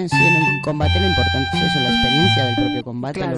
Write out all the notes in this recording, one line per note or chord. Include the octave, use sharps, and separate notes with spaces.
C#3 A5
F#3
F2 G5
F2
F3 G5
A#3
A2
D4